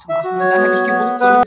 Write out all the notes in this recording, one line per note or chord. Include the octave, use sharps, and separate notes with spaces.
E5
F#4
C#5
B3
B3
B3 B4